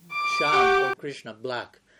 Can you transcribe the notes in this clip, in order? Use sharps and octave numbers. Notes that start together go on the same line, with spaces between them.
D6 D7
G4 F#5 C#6 F#6